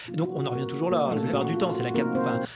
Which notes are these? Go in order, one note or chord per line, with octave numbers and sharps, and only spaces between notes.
C3 F#3 A#3 D#4 F4
F#4
F#4
A#3 A#4
C#3 A3 C#4
A#3 A#4
A3 A4
A#2 A3 C#4 F#4
F4
F#4
C3 F3 A#3 C4 D#4 A#4
C4 C5